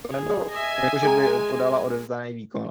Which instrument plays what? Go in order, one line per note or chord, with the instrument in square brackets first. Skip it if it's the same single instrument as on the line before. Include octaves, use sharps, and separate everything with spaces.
[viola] G#4
[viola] D#5 E5 [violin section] G#5
[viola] G#3 [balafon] G#4 G5 A#5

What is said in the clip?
To nebylo jako, že by podala odevzdaný výkon.